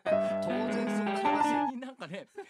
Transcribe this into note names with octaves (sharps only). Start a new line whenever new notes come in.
D#5
G2 E5
G2
B3
G#3
G#3
G4
D4 A5
A#5
A5
D4
G#5